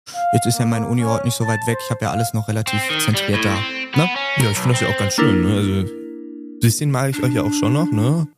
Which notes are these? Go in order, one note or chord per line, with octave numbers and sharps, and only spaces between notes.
F5
A#3
C#4
A5
C5
F5
C4
D#3
G3
A2
C4
B3
C#4
A#4
B1
C4
A#3 D4 E4 A#4
D4